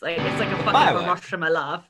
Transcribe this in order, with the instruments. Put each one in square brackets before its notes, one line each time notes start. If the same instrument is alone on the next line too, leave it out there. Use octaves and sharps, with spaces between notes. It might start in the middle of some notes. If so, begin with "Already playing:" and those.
[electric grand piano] G#1 B2 [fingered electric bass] D2 D3 C#4 [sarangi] G3 [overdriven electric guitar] B3 D4